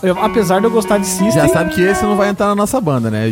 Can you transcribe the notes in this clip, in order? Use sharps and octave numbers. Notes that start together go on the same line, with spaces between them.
F#3
F#3
F#3
E4
D#4
F#4